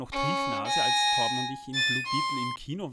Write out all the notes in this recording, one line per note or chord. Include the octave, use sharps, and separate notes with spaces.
C#4
G#5 A#6
A6 D#7
C6